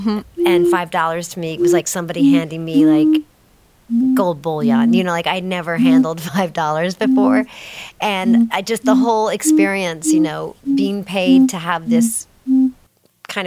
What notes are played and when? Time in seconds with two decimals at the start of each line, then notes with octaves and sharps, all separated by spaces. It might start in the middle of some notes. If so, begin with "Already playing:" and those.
0.38 F4
1.59 F4
2.19 C#4
2.74 C#4
2.80 D#4
3.90 A#3
4.00 C4
4.61 A#3
5.78 A#3
5.82 C4
7.03 C4
8.24 A#3
8.84 C4
9.45 D#4
10.05 D#4
10.66 C#4
11.26 C4
11.87 A#3
12.47 C4